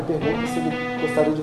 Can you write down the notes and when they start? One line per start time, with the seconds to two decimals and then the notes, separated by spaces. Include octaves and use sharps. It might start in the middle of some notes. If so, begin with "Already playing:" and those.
0.23 A3
0.34 A#3
0.45 B3
0.71 B3
0.98 B3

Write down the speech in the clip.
e pergunta se ele gostaria de